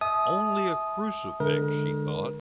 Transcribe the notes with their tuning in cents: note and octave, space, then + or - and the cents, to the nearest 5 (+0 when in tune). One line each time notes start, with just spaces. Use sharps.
E5 -25 A5 -40 D#6 +0
D3 +0 G#3 +0 A#4 +30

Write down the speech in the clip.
Only a crucifix, she thought.